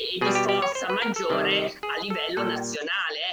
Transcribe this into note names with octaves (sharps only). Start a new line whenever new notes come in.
B2 G3 G#4
G4
G4
C#5
C5
B4
A#4
A4
C3 D#3 G3
G#4
A4
A#2 G3 A4